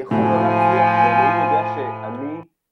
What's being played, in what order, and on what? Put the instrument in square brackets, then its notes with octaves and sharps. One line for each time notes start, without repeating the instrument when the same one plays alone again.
[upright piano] A2 F#4 [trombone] F3 [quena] G#5